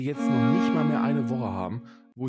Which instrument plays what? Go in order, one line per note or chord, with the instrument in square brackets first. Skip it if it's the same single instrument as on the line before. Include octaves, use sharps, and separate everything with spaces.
[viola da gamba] A#3 C#4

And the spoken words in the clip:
jetzt noch nicht mal mehr eine Woche haben, wo